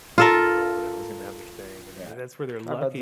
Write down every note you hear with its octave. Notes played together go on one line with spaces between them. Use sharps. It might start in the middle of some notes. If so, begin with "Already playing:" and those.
F4 A4 A#4